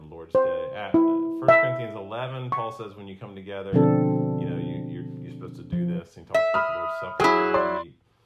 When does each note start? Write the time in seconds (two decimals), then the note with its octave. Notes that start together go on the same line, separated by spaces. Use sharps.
0.35 C5
0.94 E4
1.48 E5
2.52 C#6
3.73 B2 D3 F3 C4 D4 A4
5.73 F3
6.34 E5
6.54 B5 D#6 F6
7.20 F#3 E4 G#4
7.54 D5 C6